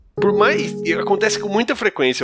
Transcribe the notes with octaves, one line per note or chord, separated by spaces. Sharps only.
D3 G3 A#3 G#4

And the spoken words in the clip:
por mais. Acontece com muita frequência.